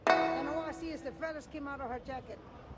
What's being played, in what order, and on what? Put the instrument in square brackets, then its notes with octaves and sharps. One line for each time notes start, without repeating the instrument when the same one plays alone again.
[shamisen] E3 F#4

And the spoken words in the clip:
and all I see is the feathers came out of her jacket.